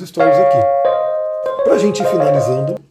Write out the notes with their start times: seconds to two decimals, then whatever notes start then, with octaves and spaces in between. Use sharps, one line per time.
0.20 C#5 F5
0.85 C5 D#5
1.46 C5
1.59 C#5
1.72 G#4 C5
2.00 F5
2.05 C5 D#5
2.20 C#5 F5
2.35 C5 D#5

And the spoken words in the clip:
stories aqui. Para a gente ir finalizando,